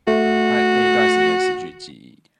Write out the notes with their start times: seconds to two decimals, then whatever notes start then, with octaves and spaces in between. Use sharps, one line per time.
0.08 A3 F#4